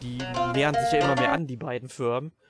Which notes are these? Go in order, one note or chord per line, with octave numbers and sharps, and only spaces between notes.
F#3
C4 F4
G#3
A#3
F3 G3 A#4 D5
C#4 D4 F5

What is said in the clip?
Die nähern sich ja immer mehr an, die beiden Firmen.